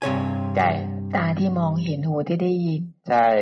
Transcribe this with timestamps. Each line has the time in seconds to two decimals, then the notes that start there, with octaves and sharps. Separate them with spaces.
0.02 G2 C3 C#5 G#5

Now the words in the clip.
ใจตาที่มองเห็นหูที่ได้ยิน ใช่